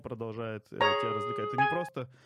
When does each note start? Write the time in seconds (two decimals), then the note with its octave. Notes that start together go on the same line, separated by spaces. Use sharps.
0.81 G#4 C#5 A#5
1.58 G#5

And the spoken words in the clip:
продолжает э, тебя развлекать. Это не просто